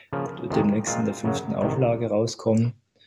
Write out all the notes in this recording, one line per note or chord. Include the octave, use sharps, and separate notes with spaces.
C#3 F3 A#3
F2 C3 D#3 G#3
A#2 G#3 C4 F4
F#2 C#3 F#3
C2 C3 D#3